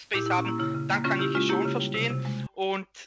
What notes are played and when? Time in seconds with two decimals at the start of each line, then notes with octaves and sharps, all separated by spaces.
0.14 A#2 E4 G4
0.26 E4
0.30 A#2
0.37 C#4
0.45 A#3 E4
0.59 C#3 E4
0.74 C#3
0.90 A#3
1.05 C#3 C#4 F4
1.19 C#3 E4 G4
1.35 G#3 C#4 F4
1.49 A#3 E4 G4
1.65 C#3
1.80 G3
1.94 C3
2.10 C3
2.25 G#3